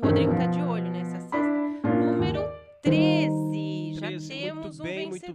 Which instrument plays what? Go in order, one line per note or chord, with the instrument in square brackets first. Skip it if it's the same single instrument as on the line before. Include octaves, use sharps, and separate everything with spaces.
[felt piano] E2 G2 B2 D#3 C4 C#4
B2 F3
D4 E4 B5
A#2 C#4 D4 F4
D#2
D5
[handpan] D#3 G3 D#4 C5